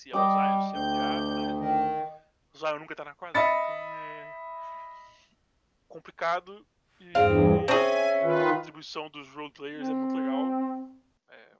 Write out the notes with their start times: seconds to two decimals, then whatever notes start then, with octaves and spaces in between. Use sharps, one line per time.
0.13 G3 D#5 G5 D6
0.74 D2 G6
1.59 D#3
3.34 D#5 E5 B5 A6 C#7
7.15 E2 G2 C4 G#4 F5
7.68 C4 C#4 G#4 E5 G#5
8.23 D#3 F4 B4
9.75 C4